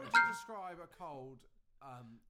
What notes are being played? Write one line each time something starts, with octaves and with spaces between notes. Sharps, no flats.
A#5 F6 G6 C7